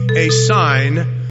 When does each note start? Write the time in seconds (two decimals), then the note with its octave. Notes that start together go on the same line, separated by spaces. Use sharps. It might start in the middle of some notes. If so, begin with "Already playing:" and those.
Already playing: B2 G3
0.09 A4
0.29 B2 A4
0.70 B2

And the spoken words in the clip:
a sign